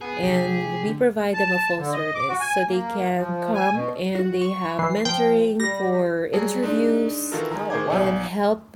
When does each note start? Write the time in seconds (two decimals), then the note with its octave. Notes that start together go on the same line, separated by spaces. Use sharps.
0.01 B3 G#4 B4
0.23 C3 F3 G4
0.85 D3
1.34 A5
1.78 D3
1.93 D#5
2.15 D6
2.29 F#4
2.40 G#5
2.68 A#3
3.16 F3
3.55 G#5
3.73 B2
4.15 F#4
4.41 C#6
4.79 E3 C7
5.05 F3 G5
5.60 G3 A#6
6.33 F#3 G3 G#4 A5
6.63 G#3 D4 D#4
7.32 D#3 E3 F4 F#4 A4 A#4
7.51 D#3 G#3 G#5 A#5
7.70 A2 D#3 G#4 C5 D6 G#6
7.90 B1 D5 E5 G#5 G6